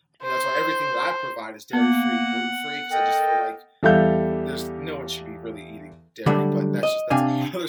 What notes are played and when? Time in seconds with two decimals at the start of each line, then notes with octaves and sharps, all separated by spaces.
0.22 C5
1.73 A#3 B3 F#5
2.91 A4 A#4 D#5 G5
3.83 E2 G3 A4 E5 F5 G6
6.26 D3 F#3 G3 A3 D4
6.83 D#5
7.10 C3 C4 D4 F5 G#5